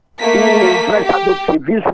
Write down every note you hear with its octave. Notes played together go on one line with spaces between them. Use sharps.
A3 A#3 B6
G4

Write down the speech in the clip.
o prestador de serviço